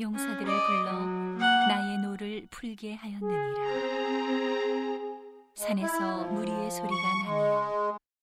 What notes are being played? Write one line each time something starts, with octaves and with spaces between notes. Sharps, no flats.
C#4
D5 D#5
F#3
A#3 F#5
G#4
C4 A#5
G#3
E4
F3
C#6
G#3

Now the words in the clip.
용사들을 불러 나의 노를 풀게 하였느니라. 산에서 무리의 소리가 나며